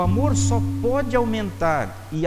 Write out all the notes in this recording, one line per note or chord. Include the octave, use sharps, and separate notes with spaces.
G2 C#4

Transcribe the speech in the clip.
amor só pode aumentar e